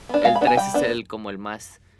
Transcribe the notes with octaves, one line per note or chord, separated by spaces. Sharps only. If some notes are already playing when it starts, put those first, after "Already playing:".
B3 D4
G#3 F5
B5
B3 D4
G#5
G3 G5
B3 D4